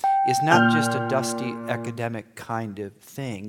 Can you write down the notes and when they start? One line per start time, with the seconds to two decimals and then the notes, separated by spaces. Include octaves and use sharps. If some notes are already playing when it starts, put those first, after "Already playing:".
0.04 G5
0.51 A#2 F6 G6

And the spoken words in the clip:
is not just a dusty academic kind of thing.